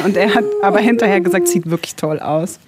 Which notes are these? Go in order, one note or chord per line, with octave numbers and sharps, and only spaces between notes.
G#4
A#4
G#4
F4
F4
F4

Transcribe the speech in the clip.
Und er hat aber hinterher gesagt, sieht wirklich toll aus.